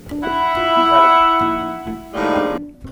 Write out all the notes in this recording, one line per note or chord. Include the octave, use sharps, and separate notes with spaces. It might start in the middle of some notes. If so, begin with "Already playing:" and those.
E4 E5 F#5
A2 D#3 F3 G3 G#3 A#3